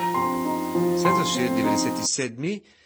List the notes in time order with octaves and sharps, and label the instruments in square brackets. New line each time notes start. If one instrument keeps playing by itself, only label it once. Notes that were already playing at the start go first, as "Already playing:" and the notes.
Already playing: [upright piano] F3 A#5
C4 C6
D#4
F3
F3 C6
C4
D#4